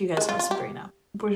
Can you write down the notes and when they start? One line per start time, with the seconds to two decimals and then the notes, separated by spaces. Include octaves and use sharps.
0.17 G#3
0.29 F4
0.39 F4
0.51 G4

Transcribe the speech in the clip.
you guys know Sabrina. We're